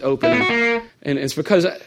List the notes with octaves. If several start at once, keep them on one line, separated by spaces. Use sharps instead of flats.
E4
B3
F#4
A#3